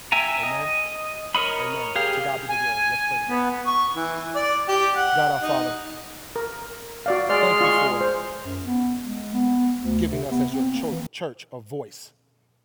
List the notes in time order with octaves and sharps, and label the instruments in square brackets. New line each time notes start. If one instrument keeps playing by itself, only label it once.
[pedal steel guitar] E5 G5 G#5 A#5
D#5
A#4 C#5 D#5 B5
G4 G#4 F5
[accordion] G#5
B3
[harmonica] C#6
E3
D5
G4
F#5
D#4
[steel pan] A#4
F#4 D5 F5
[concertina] G#3 C6 F6 [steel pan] D5
[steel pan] F4 C#6
C5
[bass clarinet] F#2
B3
G#3
B3
D2
C3
B3
C4
A#3
E3